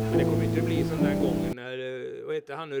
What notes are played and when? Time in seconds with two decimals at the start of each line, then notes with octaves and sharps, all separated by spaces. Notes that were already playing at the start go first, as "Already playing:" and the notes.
Already playing: A2
0.12 E3 B3 F4
0.33 A2
0.55 E3 B3 F4
0.77 E3
0.98 G3 D4
1.21 E3